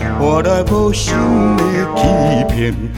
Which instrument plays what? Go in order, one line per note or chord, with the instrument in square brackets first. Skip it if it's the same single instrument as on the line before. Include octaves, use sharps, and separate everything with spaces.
[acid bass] A2
[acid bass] F3 [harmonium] D#4 F#4 G#4
[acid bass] D#3
[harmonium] G3 A3